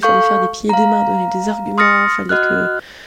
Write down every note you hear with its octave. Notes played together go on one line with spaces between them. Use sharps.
A4 F5 C#6 G6
F5 A#5
C6 D#6 F6 A6 A#6 C#7
F#4 D#5 F6 F#6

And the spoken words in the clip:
fallait faire des pieds et des mains, donner des arguments, fallait que...